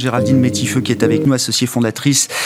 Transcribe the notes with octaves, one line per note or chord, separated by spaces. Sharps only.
G2 D#3 G#3 D#4 C5
D#3 G3 C4 D#4 A#4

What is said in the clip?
Géraldine Métifeux qui est avec nous, associée fondatrice